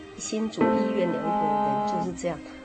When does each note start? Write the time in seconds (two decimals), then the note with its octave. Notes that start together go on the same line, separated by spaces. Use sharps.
0.61 A3 C4
1.21 G#3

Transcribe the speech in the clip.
新竹医院有一个人就是这样，